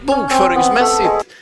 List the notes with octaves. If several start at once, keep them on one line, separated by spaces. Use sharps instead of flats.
C#4
C4
B3
A3
G#3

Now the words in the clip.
bokföringsmässigt